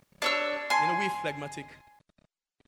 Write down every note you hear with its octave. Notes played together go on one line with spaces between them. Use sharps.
D4 C#5 E6
G#5 C6